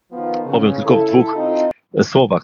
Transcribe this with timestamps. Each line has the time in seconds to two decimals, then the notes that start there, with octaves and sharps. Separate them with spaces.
0.12 D#3 F3 B3 F4
0.45 C#3
0.85 E4 A4
1.34 C4 D#4 F4 D#5